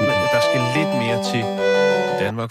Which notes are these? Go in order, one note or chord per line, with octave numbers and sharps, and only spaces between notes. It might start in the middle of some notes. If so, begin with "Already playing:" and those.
Already playing: D5
D4
D4
E3
D4
G3
D4
G3
B3
G3
G2 B4
D3
F#3
D3